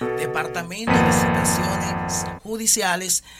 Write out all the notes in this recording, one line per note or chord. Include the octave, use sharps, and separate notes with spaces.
B2 A4
G#1 F2 A#3 B3 B6 D#7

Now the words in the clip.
Departamento de Citaciones Judiciales,